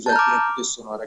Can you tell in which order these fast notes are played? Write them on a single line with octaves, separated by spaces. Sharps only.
A5 G6 A#5 F6 D6